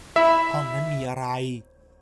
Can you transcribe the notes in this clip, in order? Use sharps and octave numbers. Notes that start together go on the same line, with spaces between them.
E4 E5